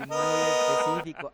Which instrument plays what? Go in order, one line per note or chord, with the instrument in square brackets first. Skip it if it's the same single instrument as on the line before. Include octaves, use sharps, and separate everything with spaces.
[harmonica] B3 A#4 D#5